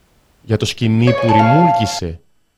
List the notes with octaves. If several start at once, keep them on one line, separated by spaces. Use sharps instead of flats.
C#5
G#5
A5
F5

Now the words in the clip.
για το σκηνή που ρημούλκησε